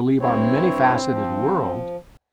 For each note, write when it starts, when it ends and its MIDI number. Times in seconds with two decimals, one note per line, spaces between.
0.21 0.99 43
0.21 1.87 60
0.21 0.99 64
0.21 0.99 73
1.09 1.96 53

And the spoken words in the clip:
leave our many faceted world.